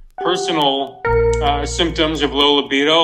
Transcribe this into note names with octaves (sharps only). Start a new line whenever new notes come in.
G4 F#5
A#1 A#2 A#4 C#7